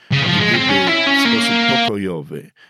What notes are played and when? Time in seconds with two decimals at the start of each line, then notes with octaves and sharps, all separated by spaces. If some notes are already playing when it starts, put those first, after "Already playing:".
0.13 C#3
0.22 E3
0.26 F3
0.40 G#3
0.54 C4
0.69 C#4
0.87 E4
1.07 C#4
1.25 A#3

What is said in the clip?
gdyby w sposób pokojowy,